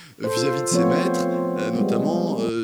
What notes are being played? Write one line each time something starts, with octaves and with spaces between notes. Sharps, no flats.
A4 C5
F4
F3 A3 B3 C4 F4 C#5
C5
G3 G#3 B3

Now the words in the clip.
vis-à-vis de ses maîtres, notamment